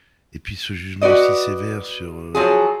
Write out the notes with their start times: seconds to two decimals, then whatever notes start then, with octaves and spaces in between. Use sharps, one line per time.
1.02 F#4 B4 D5 D#5
2.35 F3 F#3 F4 G#4